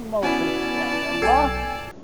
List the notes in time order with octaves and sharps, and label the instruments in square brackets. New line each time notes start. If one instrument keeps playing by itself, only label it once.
[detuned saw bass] B3 [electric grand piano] C#4 E4 [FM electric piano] F#4 G#5 [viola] D5 A5
[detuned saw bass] B1 [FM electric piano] A4 G5 G#5 [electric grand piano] E6 G#6 C7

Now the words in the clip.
موقوتا. يعني الله